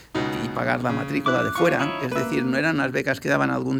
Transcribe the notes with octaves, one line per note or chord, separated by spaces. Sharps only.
C#2 B2 D#4
C#3
E4 D6 F#6
F3 F4 C#6
D#4 E4 C#5
A#3 B4 E5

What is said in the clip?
y pagar la matrícula de fuera, es decir, no eran las becas que daban algún